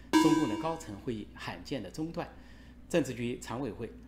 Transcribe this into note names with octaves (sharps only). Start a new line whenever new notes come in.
D#4 E4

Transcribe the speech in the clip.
中共的高层会议罕见的中断，政治局常委会